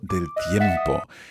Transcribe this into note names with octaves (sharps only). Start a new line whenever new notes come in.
D6
D#5 E6 F#6
E5 F#5 A6 B6 C#7 E7
D#6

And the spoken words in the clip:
del tiempo.